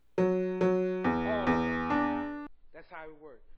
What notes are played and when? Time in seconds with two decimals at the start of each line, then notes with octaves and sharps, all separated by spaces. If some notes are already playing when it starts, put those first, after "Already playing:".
0.18 F#3
0.61 F#3
1.04 E2
1.47 E2
1.90 D4